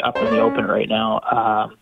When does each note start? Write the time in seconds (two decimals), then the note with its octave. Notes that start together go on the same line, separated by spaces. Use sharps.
0.15 C5
0.21 A3
0.26 C#5
0.31 D5
0.36 C#4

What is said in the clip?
up in the open right now.